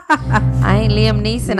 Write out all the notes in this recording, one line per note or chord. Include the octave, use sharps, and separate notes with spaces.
B1 C3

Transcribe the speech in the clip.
I ain't Liam Neeson.